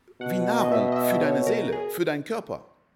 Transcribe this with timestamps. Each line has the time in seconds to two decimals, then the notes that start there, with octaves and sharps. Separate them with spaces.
0.21 B2 F#5
0.61 D#5
0.71 E5
0.92 D#5
0.96 E5
1.22 C#5
1.47 A#4
1.72 G#4